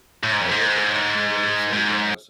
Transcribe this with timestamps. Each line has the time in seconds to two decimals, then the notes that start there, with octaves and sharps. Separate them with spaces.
0.23 A2
0.32 G#2
0.42 F2
0.51 G#2
1.74 G#2